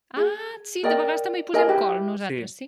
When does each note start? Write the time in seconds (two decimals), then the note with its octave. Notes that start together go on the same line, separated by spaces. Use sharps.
0.17 G#4
0.83 A#4 D5 D#5 G5
1.54 A#4 D#5 G#5
1.68 E4 G4 B4